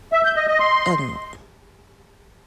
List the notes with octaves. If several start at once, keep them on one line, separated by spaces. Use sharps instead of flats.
E5
G6
D#5
D#5
C6